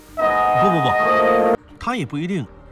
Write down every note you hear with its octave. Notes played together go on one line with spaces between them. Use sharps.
G#3 B3 D#4 D#5
G#3 B3 D#4
A#2 F3 A3
A#2 A3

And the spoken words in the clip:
不不不，他也不一定